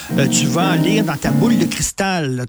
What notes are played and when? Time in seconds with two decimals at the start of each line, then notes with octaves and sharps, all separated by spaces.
0.09 C3 D#3 F3 F#3 A#3 C4
0.60 E3 G3 C4 D4 D#4 A#4
1.24 D2 A2 G#3 A#3 C4 D4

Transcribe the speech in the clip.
euh, tu vas lire dans ta boule de cristal.